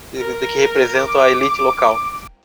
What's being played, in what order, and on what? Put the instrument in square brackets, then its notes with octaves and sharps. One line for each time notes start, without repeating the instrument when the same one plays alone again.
[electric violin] A#4
D6